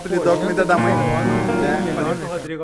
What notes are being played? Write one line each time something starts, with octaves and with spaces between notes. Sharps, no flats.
D#4 F4 A4
A#2
G1 D#3 B5
D#2 F#3 G3
A#3 F4